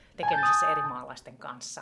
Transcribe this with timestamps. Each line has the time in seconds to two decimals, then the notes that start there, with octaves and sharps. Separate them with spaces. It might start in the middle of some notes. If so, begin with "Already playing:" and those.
0.23 G#5
0.28 A5
0.33 G6
0.38 A6
0.43 D#6